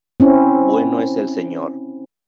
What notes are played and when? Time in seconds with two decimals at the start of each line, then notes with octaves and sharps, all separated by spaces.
0.20 C4 C#4 E4